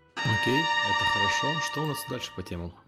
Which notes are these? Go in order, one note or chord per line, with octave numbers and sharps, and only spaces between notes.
D5 A#5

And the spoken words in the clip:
Окей, это хорошо. Что у нас дальше по темам?